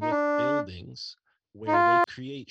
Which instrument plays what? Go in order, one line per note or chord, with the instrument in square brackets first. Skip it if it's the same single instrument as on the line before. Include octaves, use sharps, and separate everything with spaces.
[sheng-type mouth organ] D#4
D4
D#4
F4